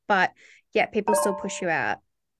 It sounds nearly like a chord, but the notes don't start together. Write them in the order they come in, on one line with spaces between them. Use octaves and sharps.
A#5 D5 C6 A5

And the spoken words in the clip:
But yet people still push you out